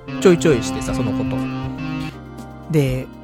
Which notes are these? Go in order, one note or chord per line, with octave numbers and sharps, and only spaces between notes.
C#3 C4
C3
C3
D#3 C4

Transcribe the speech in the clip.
ちょいちょいしてさ、そのこと。で、